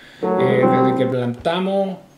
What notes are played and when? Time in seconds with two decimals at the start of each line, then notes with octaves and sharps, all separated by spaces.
0.23 F#3 A3
0.38 G3
0.49 G#3
0.62 F#3 C4
0.75 G3